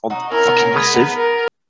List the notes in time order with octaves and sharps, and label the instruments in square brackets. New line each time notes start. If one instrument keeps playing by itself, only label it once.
[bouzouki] D#4 F#4
[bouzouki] C#4 E4 [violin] A#4
[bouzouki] B3 D#4
A#3 C#4
[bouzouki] G#3 B3 [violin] B4
[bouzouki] B3 D#4
[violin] A#4